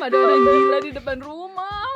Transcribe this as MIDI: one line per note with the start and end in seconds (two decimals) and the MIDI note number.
0.13 0.85 67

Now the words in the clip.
ada orang gila di depan rumah.